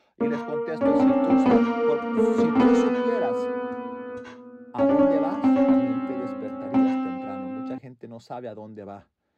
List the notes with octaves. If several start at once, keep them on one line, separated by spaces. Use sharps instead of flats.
A#3
C#4
D4
C4
C#4
C4
B3
A#3
A3
A#3
C4
B3
C#4
D4
C#4
C4
C#4
C4
C4